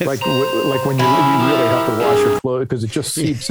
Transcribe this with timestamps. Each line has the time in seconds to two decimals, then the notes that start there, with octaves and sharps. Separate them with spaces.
0.22 C5 A#5
0.99 E3 F3 C#4 E4
1.40 F3 G4 A#4 E6
2.01 G2 C3 G#4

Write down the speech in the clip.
Like like when you you really have to wash your clothes because it just seeps